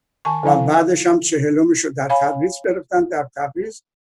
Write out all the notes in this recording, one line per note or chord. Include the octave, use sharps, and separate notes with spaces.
D#3 G#5 A5 C#6
D3 F3 E4 F5
C#5 F5 G#5 B5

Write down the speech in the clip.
و بعدش هم چهلم شد در تبریز گرفتن در تبریز